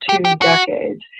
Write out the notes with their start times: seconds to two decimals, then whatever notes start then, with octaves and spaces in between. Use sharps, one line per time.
0.09 G4
0.25 G4
0.42 F#4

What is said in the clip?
two decades,